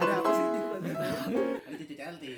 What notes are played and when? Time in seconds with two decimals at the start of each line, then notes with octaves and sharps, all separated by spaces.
0.01 E4 B4 C6 C#6 F#6 E7
0.24 E4 G#4 E5 C6
0.95 E5
1.34 A#3 C4 C#4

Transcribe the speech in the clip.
Ada apa sih di Plaza Depok? Ada cucu cantik.